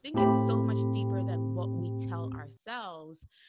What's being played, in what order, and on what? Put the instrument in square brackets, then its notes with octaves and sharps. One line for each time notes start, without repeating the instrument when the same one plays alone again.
[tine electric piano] A2 C4 G4 B5